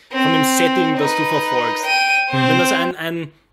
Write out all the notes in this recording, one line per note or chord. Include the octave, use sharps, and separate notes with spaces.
C4
D#4 B4
G5 D#7
C4 C5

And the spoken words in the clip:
von dem Setting, das du verfolgst. Mhm. Wenn das ein, ein,